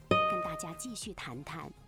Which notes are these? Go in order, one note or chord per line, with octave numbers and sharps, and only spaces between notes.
D#5